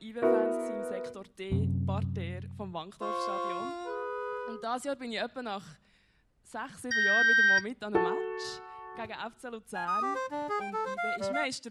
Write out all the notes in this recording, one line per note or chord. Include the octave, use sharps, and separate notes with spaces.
B3 E4 F#4 A#4
F#2 C3
F4 C5 C#6
G#4 B4
G6 A#6
F#4 A4
G#5
D#6
G4
C5
D4
G#4
G5
A4
C5
F5
G3
F5